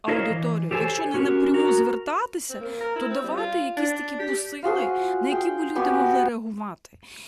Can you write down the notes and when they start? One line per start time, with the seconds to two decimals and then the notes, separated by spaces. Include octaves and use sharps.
0.08 E4 A#4 C5 C#5 D#5 F5
0.30 E3
0.71 G4 A4 C5 C#5 G#5
1.14 C#4 F#4 G4 A#4
1.54 F#4 A#4
2.49 C4
2.61 A#3
2.81 A#4
2.96 E4
3.10 C4
3.24 G3
3.37 F4
3.77 D4
4.19 G4
4.62 F4 F#4 G#4 C5
5.31 G#4 G5
5.75 B3 F#4 G4 G#5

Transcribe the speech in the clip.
аудиторію. Якщо не напряму звертатися, то давати якісь такі посили, на які би люди могли реагувати.